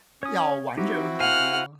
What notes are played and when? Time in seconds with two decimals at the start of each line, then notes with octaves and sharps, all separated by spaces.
0.23 C#4 C#5 D#6
0.77 C4 D#4 E4 F#4 G4
1.20 C5 F5 F#5 G#5 F6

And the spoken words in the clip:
要完整很多。